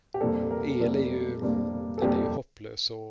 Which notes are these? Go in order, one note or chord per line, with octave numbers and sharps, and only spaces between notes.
G4
F2 C3 G3 A#3 D4 A4
A#4
F2 C3 G3 A#3 D4 A4
F2 C3 G3 A#3 D4
A4
F2 C3 G3 A#3 D4 G4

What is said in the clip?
El är ju den är ju hopplös